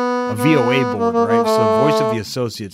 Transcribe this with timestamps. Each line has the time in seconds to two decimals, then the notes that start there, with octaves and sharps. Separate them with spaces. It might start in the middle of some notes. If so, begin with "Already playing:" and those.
Already playing: B3
0.38 B3
0.98 A#3
1.12 A#3
1.27 A#3
1.44 A3